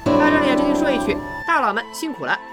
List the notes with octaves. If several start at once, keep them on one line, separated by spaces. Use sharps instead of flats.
D3 F#3 G3 C4 D4 E4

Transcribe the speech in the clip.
在这里也真心说一句大佬们辛苦了。